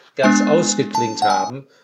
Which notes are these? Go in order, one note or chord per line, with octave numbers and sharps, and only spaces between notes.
G#3 B3 D4 G#5
A5
F#5
G#5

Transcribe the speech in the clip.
ganz ausgeklingt haben